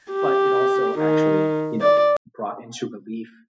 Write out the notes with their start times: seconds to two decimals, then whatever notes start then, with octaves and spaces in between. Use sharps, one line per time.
0.12 G4
0.99 D#3
1.81 D5